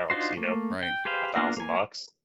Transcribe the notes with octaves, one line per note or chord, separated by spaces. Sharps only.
D4 D#4 F4 F#4 C5
A3 A#3
G5
G4 G#4 B4 C5 F5
A#3 B3 D4 F4 A#4
A#3 G#5